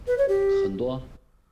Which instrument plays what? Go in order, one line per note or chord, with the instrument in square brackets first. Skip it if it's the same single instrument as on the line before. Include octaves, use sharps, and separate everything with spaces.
[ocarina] B4
C#5
G4